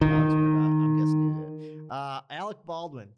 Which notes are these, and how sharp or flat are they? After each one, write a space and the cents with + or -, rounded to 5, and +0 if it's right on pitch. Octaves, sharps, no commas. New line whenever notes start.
D#3 -10